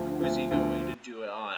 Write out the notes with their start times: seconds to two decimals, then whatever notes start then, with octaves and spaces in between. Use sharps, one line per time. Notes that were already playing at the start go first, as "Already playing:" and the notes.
Already playing: D2 D3 F3
0.21 D2 D3 F3
0.51 D2 D3 F3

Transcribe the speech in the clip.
Who is he going to do it on?